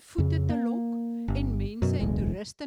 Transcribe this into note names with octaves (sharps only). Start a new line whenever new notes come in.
F2 C#3
A#3
G1
F#2 B2
D1 B1 E2 G#3